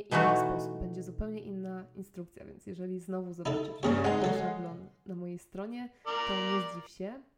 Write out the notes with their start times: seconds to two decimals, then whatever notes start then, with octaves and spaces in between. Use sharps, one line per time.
0.11 B2 E3 A3 D#4 F#4
3.46 D#4 E4 A4
3.83 G2 C#3 C#4 G4 G#4 C#5
4.04 G#3 C4 D#4 G#4 F#5
4.22 F#3 A4 C#5
6.07 A#4 D5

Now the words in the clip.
inny sposób. Będzie zupełnie inna instrukcja, więc jeżeli znowu zobaczysz ten szablon na mojej stronie, to nie zdziw się